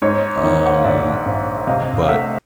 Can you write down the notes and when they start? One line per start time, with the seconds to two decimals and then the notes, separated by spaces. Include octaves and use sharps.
0.02 G#2 C#5 D#5
0.44 D#3
0.66 F#5
0.75 F5
0.85 A#1 D5 E5
1.26 A#1
1.67 C3 D#5 F5
2.02 F5
2.09 A3 E5 F#5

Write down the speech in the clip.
um but